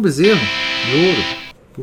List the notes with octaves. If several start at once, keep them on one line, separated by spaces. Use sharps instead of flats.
C4 E4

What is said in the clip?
bezerro de ouro para